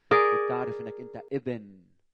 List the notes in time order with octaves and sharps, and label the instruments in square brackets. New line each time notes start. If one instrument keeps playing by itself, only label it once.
[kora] G#4 A#4 D5